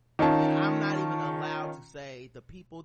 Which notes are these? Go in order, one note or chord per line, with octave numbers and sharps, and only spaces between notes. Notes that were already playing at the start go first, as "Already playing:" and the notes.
D#3 C#4 F4 A5